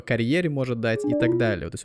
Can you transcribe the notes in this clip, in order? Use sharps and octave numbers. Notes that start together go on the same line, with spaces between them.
G#4
D4
D5
E4
F4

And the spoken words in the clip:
карьере может дать и так далее. То есть